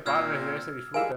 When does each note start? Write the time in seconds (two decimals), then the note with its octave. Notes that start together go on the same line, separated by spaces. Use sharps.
0.06 A#2 C4 E6 F6 G#6
0.94 F3 G3 G#3 A#4 F5 G#5 E6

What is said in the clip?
padres de ese disfrute,